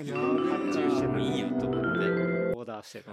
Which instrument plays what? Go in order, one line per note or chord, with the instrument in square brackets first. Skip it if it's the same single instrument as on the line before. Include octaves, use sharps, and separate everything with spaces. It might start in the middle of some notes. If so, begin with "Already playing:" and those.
[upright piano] B2
[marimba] D4
[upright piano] C4
[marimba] E4 [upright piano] F4
[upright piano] G3 [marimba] D4
[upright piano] B2 [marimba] D4
[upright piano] C3
C2
G3
B3
C3
C2
[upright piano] A3 [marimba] E4
[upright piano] F3 [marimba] F4
[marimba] G4
[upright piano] E4 [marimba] B4
[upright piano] F3 [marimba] C5
[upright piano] A3